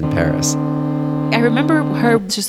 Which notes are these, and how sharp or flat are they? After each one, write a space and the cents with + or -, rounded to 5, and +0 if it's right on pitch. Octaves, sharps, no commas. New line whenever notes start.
D3 +30 C4 +0